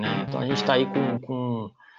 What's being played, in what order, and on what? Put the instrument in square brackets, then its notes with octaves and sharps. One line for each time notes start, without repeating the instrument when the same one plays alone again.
[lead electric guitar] G2 [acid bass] D#3
[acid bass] C#3
[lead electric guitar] G#2 [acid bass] G3
[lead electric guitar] A#2